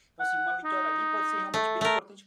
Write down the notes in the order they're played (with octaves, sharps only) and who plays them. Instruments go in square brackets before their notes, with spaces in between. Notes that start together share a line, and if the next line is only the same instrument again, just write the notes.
[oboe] F#5
D#4
[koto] A3
A3 A#4